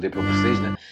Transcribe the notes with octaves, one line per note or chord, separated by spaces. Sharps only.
G1 D4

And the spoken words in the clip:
dei para vocês, né?